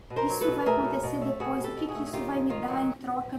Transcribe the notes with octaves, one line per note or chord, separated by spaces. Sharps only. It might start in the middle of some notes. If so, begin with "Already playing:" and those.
B2
A#4 C5
F#3
A4 B4
B2
A3 G#4 A#4
B2
B2
A3
B2 F#4 G#4
B2
G4 A4
B2
F#4 G#4
A3
G#4
D#3 F4 G4
G2
D#3 F4
F#3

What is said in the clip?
isso vai acontecer depois, o que, que isso vai me dar em troca